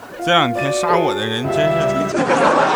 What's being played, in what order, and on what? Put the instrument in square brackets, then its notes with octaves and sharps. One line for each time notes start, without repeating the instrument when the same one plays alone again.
[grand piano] F4
[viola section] F#4 [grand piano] D5 A6 D#7
[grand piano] G#4 C#5 A5
[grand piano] C#2 [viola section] G3 E5